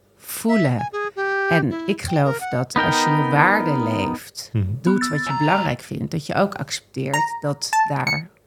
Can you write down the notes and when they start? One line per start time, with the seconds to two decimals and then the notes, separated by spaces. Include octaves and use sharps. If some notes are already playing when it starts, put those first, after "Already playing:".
0.48 E5
0.78 G#5
0.92 G#4
1.16 G4
1.70 E4
2.08 G5
2.25 A#4
2.40 F#5
2.76 B3 D#4 A#4 G5
4.87 B3
5.01 E6 A6
5.26 C#2 A#5
7.14 A#5
7.73 A5
8.07 C#7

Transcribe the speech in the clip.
voelen. En ik geloof dat als je je waarde leeft, Mhm. doet wat je belangrijk vindt, dat je ook accepteert dat daar